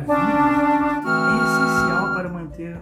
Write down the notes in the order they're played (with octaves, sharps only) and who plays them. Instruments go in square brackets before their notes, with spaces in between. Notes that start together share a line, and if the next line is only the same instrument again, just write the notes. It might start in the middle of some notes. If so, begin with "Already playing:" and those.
[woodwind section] C#4 D4
E3 A3 C4 F#4 F6